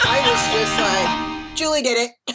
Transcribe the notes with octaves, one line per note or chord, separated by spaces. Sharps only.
D#4 G4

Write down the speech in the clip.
I was just like, Julie did it.